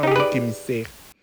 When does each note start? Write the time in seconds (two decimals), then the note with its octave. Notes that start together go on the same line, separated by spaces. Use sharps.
0.03 D#4
0.07 G4
0.12 G#4
0.16 B4
0.20 D5